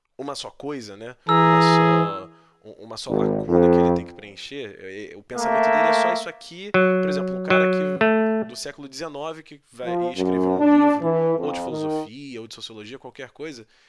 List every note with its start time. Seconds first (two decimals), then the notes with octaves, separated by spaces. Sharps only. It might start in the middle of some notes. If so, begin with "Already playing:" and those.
1.29 E3 G#4 A#5 E6
3.09 G#1
3.48 F2
5.37 A3 A#3 E5
6.74 F#3
7.50 F#3
8.01 A3
9.85 F3
10.16 F#2
10.59 D4
11.01 E3
11.38 F2
11.69 D#3